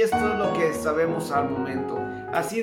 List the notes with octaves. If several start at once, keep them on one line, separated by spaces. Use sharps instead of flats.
D#2 F#5
D#3 G#3 B3 F4 C#5
D#2
D#3 G#3 B3 F4
G#1 A#4
F#4
F#2 C#3
G#4
G#1 F#4
C#3 G#4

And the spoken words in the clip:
esto es lo que sabemos al momento. Así